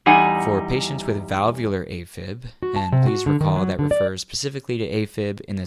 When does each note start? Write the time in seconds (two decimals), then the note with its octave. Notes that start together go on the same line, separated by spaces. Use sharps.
0.06 E2 G3 D#4 F#5 G#5
2.63 F#4
2.76 A5
2.92 C3
3.07 F#4
3.26 D3
3.41 D#3
3.56 F#3
3.79 D3
3.91 D5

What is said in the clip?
For patients with valvular AFib, and please recall that refers specifically to AFib in the